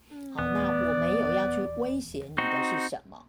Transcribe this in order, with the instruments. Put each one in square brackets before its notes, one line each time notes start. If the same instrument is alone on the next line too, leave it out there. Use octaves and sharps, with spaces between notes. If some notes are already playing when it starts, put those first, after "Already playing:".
[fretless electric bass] D#1 E2 [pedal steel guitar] B3 [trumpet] D5
[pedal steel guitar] C4 D#4 F#4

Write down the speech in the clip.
嗯，好。那我没有要去威胁你的是什么？